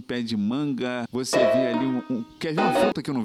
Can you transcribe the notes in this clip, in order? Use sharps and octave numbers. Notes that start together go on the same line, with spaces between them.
E4 F#4 C5 D#5 E5
D#4
B3 D#4 F#4 B4 G5
B3 D#4 F#4 C#5 F#5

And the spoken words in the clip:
pé de manga, você vê ali um, um quer ver uma fruta que eu não